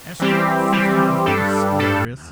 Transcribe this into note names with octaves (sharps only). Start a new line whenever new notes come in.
E3 G3 C4 G4
E3 G3 C4 G4
G2 G3 D4 A4
G2 G3 D4 A4